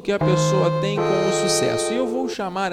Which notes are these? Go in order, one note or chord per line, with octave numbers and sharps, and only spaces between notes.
D#3 C5
F4 G#4 A4 D#5 G5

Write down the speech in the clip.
que a pessoa tem com o sucesso. E eu vou chamar